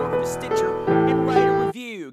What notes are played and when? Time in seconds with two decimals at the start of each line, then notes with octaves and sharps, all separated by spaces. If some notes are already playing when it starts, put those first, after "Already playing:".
Already playing: E2 B2 A4 B4
0.13 B4
0.51 A4
0.87 A2 E3 G4
1.36 G4